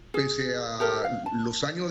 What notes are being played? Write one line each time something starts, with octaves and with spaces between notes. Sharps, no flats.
G#4
G4 A4 A#4
F5
A5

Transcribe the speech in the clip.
pese a los años